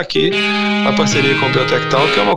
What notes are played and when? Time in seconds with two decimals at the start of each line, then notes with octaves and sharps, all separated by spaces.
0.15 G4
0.32 G#3
1.12 A#2 D#3
1.42 G#4
1.96 G3 C4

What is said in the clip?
aqui a parceria com o Biotech Town, que é uma